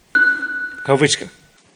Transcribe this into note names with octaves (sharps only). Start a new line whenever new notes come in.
F#6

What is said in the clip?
В кавычках.